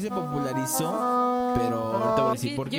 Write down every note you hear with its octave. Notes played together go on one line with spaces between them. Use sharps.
B3
B3
D#4
C4
B3
A3
B3
G3
A3